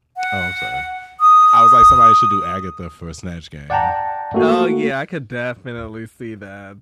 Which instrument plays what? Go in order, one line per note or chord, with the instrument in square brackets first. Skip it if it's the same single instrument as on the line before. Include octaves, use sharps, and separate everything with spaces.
[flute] F#5
D#6
[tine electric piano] D5 F#5 G5 A5 A#5
A3 A#3 F#4